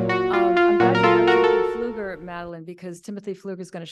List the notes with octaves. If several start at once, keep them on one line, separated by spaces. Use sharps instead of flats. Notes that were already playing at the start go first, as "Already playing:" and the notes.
Already playing: A#2 F#3
F#4
F4
F4
A#2 F#3 F#4
A#4
F4 A4
F#4 A#4
A4